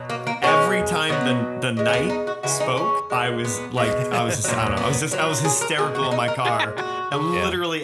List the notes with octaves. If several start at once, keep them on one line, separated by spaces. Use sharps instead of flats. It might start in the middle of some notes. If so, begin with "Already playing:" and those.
Already playing: B2 F#3
A#3
A#3
B2 G#3 C#4
B2 F#3 B3
B2 G#3
C#4
B3
D#4
F#4
C#3 E3 G#3 F#4
D#4
C#4
A#2 G#3
B3
B2 G#3
A#2 F#3
B3
A#2 F#3
G#4
A#4
B2 G#3 G#4
F#4
D#4
A#4
A#2 G#3 G#4
F#4
C#3 F#3